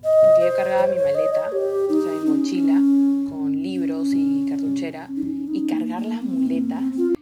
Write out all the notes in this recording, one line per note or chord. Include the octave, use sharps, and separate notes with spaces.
D#5
C5
C#5
C#5
D#5
C#5
G4
D#4
C#4
C#4
D#4
C#4
D#4
A#3
A#3
C4
A#3
C4
F4